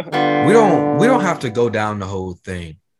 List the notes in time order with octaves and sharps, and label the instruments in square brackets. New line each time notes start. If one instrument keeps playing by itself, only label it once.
[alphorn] D3 [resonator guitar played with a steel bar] G3 B3 F4